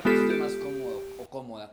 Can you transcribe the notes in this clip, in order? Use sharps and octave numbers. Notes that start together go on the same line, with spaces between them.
G#3 B3 F4 G4 A4 B6
G4